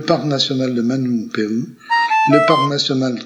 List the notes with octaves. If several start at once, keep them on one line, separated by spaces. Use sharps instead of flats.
A#5
A5
E5
C6